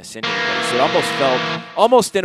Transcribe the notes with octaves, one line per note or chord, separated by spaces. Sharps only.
E3 A#3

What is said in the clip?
to send anybody. So it almost felt, almost in